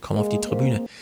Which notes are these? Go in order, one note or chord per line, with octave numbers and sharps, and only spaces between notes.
G#3 A#3
A#3 C4